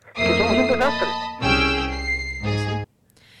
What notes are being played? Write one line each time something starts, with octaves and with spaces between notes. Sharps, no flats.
F2 A3 A#3 E5 D#6 C7
D#5 A5 B5
C2 C#4 G#4 G5 E6
C7
G#2 G#4